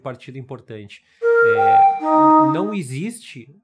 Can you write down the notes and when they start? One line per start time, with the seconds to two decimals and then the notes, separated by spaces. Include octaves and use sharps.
1.22 A#4
1.57 G5
2.00 D#4